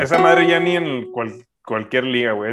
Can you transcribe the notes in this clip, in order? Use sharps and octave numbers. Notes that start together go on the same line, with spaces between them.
F#4 F#5